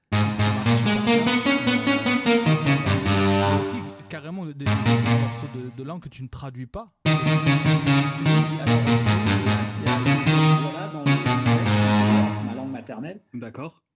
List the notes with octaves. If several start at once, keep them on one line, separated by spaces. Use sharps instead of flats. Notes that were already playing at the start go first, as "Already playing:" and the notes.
G#2
G#2
A#2
G#3
A#3
B3
C#4
B3
C#4
B3
A#3
D#3
C#3
G2
G2
G#2
A#2
A#2
D#3
D#3
C#3
D#3
C#3
D#3
A#2
A#2
G#2
G2
G#2
B2
C#3
D#3
C#3
B2
A#2
G#2